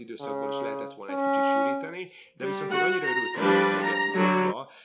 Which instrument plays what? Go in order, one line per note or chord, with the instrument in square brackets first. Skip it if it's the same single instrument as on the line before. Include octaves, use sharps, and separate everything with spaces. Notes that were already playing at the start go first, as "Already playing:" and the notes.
[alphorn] C#3
C#4
[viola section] G3
F#4 F#5
A#5
F3 G3 D4 B4
A#5
D3 F#3 G3 F#4